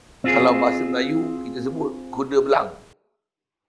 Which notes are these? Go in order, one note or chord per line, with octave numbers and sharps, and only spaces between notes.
C4 F4 G#4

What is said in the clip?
Kalau bahasa Melayu kita sebut kuda belang.